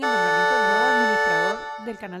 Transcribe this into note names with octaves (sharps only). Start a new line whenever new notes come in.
A4 D5 F#5